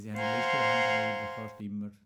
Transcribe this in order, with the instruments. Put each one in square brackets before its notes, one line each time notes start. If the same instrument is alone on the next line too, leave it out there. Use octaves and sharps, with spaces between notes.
[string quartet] C5 F5 F#5 G#5 A#5 C6